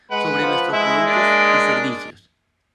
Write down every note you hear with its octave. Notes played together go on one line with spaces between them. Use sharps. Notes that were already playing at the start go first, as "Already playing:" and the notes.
G#3 B4 F#5
F3
G#3 E4 E5
A#3 D4